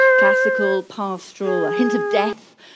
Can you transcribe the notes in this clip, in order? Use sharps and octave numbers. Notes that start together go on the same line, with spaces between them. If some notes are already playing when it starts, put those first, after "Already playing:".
Already playing: C5
G#4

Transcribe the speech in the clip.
classical, pastoral, a hint of death,